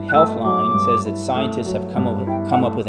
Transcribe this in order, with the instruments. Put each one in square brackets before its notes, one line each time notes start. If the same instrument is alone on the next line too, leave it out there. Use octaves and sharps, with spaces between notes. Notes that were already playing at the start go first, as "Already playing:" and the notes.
Already playing: [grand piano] G2 E4
[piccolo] F#6
[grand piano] A3 [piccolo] E6
[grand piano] F#3 [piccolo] D6
[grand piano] G2
E4
A3
F#3
G2
[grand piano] E4 [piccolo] G5
[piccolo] F#5
[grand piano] A3